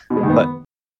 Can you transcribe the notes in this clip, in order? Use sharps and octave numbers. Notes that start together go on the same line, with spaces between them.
B2
G#3
D#3
B3